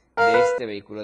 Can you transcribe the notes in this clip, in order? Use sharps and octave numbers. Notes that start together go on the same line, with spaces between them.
A#4 F5
B4